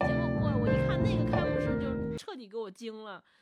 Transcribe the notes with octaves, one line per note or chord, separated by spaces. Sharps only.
D2 C3 F3 D5
A1 G2 D#3
C2 C3 D#3 C5
A#1 A2 F3
D#2 D3 F3 D5
C5
C5
F1 D#2 D#3 A#4
D#3